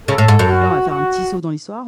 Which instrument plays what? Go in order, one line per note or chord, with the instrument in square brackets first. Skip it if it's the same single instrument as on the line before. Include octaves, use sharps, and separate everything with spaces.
[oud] C#3 [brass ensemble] A4
[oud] A2
G#2
F#2
[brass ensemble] F#4
F#4